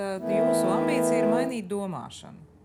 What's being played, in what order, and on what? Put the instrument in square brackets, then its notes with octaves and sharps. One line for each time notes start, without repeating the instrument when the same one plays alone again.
[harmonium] D#3 E3 A3 B3 E4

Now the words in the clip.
jūsu ambīcija ir mainīt domāšanu.